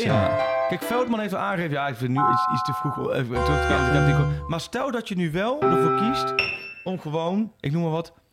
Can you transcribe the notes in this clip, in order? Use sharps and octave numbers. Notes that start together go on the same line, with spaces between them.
D3 D#3 C5 E5 F5
A2 G5
D4 E4 B4
F#5 G#5 C6 E6 F#6
D2 F#4 B4 F5 G5 C6
D3
C3
E7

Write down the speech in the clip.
in. Ja. Kijk, Veldman heeft al aangegeven... Ja, ik vind nu iets, iets te vroeg even terug te komen. Ja. Ik heb gehoord. maar stel dat je nu wel ervoor kiest... om gewoon, ik noem maar wat...